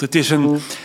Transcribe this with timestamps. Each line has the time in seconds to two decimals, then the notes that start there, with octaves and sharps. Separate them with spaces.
0.43 D3